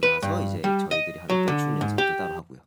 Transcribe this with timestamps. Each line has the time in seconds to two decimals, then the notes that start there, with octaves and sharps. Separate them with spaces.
0.03 B4
0.23 G2
0.64 G3
0.91 D#5
1.30 F#3
1.48 D3
1.81 G#2
1.98 G4